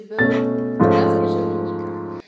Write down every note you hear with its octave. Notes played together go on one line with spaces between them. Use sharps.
B2 A3 C#4 A6
G#2 F3 A3 C#4